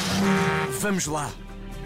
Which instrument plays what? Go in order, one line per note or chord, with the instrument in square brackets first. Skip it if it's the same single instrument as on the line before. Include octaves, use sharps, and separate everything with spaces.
[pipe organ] D#3 F#3 [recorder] G4